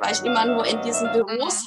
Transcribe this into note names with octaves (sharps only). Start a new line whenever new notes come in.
G2 D#3 F#3 B3 F#5
F5
E5
D5
D#5
E5
F5